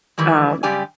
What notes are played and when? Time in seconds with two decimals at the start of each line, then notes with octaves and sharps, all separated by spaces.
0.18 D#3 E3 G3 G#3
0.63 F#2 C#3 G3 G4 D5 G#5